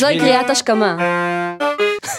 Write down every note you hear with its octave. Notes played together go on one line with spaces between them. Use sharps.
B3
G4
F3
D4
G#4